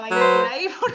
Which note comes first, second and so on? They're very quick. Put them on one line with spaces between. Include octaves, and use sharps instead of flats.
F#3 B4 C5